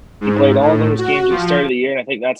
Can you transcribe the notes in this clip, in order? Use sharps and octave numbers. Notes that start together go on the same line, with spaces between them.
G#2
A2
F#4
F3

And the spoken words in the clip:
He played all those games at the start of the year, and I think that's